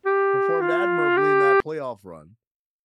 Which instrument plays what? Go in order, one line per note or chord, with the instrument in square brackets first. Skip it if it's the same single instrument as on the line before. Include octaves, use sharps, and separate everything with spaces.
[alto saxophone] G4
F4
G4